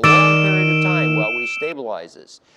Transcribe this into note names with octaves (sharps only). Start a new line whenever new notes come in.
D#3 D5 E6 D7 E7